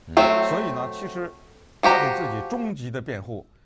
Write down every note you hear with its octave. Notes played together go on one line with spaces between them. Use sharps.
F#3 A3 C4
F3 F#4 G4 A#5